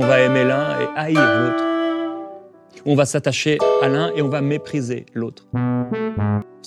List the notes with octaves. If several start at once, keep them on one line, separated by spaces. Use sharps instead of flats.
D4 A4
E4 D5 G5 F#6
G#4 B4 D#5 E5 A5 D6
B2
A3
G#2